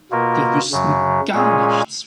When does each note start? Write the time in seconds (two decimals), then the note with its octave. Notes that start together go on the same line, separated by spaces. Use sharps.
0.11 B2 A#3 F4 A#4
0.72 F#2 C#3 F#3
1.33 A#2 G#3 C#4 F4 G#4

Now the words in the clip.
wir wüssten gar nichts.